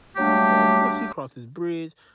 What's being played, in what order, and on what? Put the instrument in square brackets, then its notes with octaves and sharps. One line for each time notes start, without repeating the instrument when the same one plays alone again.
[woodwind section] F#3 G3 A3 A#3 D4 G4